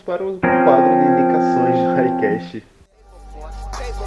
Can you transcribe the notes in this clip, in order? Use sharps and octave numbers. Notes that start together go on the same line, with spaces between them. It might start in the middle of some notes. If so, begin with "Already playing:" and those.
F3 C4 C#4 A#4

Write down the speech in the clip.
para o quadro de indicações do Highcast.